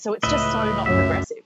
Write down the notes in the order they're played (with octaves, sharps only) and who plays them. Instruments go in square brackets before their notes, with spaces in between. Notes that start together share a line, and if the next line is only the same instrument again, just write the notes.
[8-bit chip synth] C#2 A2 [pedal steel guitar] B4 D#5 E5
[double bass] F#2 [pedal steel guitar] E5